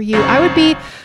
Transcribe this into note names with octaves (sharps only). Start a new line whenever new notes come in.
G#1 F#2 C#3 C4 C#6